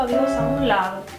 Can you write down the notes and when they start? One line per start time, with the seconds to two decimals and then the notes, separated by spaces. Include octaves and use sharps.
0.12 C#4 C#5 E5
0.40 D#3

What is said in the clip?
a Dios a un lado,